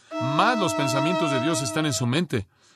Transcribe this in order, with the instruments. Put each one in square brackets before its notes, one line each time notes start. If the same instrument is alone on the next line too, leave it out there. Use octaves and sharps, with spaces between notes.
[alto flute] D#4 [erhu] E5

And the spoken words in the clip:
más los pensamientos de Dios están en su mente.